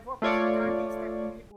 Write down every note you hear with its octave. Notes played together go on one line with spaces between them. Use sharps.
A3 F4 C#5 D5